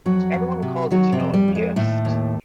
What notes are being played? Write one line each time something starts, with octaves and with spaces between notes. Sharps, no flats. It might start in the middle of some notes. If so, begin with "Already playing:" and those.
F2 F#3 F#4
F2
C3
D#3 F#3 F#4
C3 C4
F2
G3
F2
G#3
D#2 A2 A3
D#2